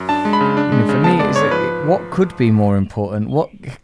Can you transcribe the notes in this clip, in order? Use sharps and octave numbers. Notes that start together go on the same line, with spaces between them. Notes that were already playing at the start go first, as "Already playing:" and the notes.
Already playing: F#2
D4 A5
G#3
B5
C#3
D4
G#3
C#3
B3 A5
G#3 D5
G#2 C#5
F3 B4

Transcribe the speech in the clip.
you know for me it's it, what could be more important what